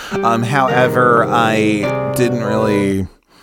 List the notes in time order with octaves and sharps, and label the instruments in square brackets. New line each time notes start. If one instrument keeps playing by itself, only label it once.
[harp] G3 G4
[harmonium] G#2 [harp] C3 D#3 A#4
[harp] C3 D5 [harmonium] G#4
[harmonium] G2 F#4
D#2 B4